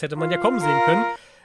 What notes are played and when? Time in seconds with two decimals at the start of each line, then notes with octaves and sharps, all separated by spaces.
0.17 F4 F5
0.62 A#4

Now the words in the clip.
hätte man ja kommen sehen können.